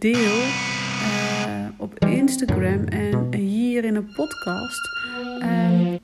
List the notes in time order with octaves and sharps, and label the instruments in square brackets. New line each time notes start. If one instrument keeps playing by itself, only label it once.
[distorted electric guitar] C2 B3
[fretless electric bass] E3 G3 G#3
C4
F#2 A2 D#3 F#3
B2
[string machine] F6
B3
F3